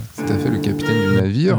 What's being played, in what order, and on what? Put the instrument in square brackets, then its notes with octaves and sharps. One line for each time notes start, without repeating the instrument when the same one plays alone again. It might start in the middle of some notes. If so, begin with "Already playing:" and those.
[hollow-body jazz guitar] C2 A#2 D3
[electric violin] A#4 F6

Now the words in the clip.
tout à fait, le capitaine du navire.